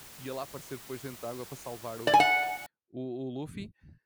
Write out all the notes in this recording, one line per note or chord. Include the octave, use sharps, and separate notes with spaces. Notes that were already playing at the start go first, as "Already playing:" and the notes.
D5
G#5
F#5